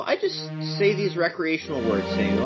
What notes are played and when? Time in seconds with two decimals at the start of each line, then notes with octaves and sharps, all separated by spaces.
0.21 D#3
1.57 F2 G3 A#4 D5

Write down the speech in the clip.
I just say these recreational words, Samuel.